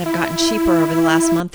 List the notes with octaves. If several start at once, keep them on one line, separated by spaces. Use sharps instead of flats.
E4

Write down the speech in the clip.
have gotten cheaper over the last month